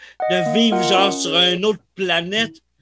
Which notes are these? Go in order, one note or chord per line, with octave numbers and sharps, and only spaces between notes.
D#5 F#5
A#3
F4 A#4 D#5 F#5
C#4
G#4 C#5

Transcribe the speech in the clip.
de vivre genre sur une autre planète.